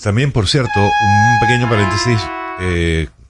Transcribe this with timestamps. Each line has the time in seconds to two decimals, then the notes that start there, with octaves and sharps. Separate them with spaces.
0.66 G#5
1.62 E4 F4
2.12 E4 F#4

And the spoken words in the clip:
También, por cierto, un pequeño paréntesis, eh,